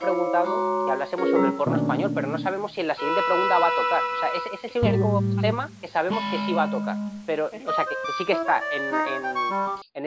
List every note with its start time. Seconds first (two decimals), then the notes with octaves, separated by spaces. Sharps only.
0.01 E4 C5 C#5 F5 B5 D6
0.44 G#3 F#4 C#5 A#5 C6 D6
1.18 C#4 F4 G#4 A#4 B4 C#5
1.35 F#3 G3 C#4 A#5 E6
1.66 B2 D#3 A3 A#3 C#4 D4
3.01 B4 E6
4.83 A2 G3
6.10 G#3 B5
7.68 D#5
7.87 C5
8.04 D6
8.32 E4
8.45 C#5
8.60 D5
8.92 D#4
9.06 C#5
9.23 G5
9.36 C#6
9.50 G3
9.66 G4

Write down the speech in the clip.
preguntado que hablásemos sobre el porno español, pero no sabemos si en la siguiente pregunta va a tocar. O sea, ese, ese es el único tema que sabemos que sí va a tocar. Pero, o sea, que, que sí que está en, en, en